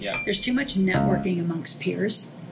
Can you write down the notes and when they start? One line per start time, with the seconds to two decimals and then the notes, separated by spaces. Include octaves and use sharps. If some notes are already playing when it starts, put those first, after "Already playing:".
0.14 D7
0.94 C#2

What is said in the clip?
Yeah. There's too much networking amongst peers.